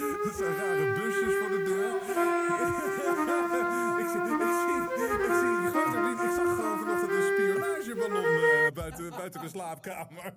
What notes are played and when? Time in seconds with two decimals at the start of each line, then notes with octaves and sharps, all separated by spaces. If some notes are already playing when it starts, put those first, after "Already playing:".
Already playing: G#4
0.37 G4
2.07 G4
2.15 F4
2.59 F4
2.82 G4
3.05 F4
3.16 D#4
3.27 F4
3.50 F4
4.29 D#4
4.39 F4
4.89 C5
4.99 A#4
5.09 G#4
5.19 G4
5.28 F4
5.73 D#4
5.95 F4
6.17 F4
6.58 F4
6.62 D#4
6.85 F4
7.07 G4
7.96 A#4
8.09 G#4
8.22 A#4
8.41 A#4